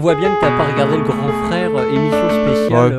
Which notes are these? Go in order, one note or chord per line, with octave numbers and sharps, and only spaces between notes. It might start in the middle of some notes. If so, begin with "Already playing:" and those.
G#4
G#4
B2
B2
A3
B2
A3
G#4
A3
A4
A4
A3
D4
A3
A4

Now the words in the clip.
voit bien que t'as pas regardé le grand frère euh, émission spéciale Ouais.